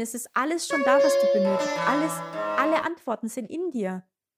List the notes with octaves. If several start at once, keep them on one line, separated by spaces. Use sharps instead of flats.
C#5
F4
A#2
D4
E3
G#2